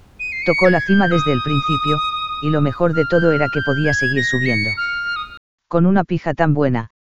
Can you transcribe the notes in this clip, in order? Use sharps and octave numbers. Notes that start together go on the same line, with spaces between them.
D#7
C7
C#7
G#6
G6
D#6
F6
G6
F6
G6
G#6
A#6
C#7
F6
D#6